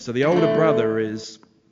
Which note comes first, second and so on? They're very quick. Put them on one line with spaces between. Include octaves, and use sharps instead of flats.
E3 A2 D3 A3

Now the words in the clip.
So the older brother is,